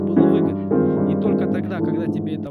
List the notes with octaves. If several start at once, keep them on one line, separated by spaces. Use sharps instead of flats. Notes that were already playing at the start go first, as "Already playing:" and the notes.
Already playing: G2 E3 G#3 F#4
E3 G#3 C#4 F#4
G2
D#3 G#3 C4 F4
G2
D#3 G#3 C4 F4
G#2
E3 A3 D4 F4
G#2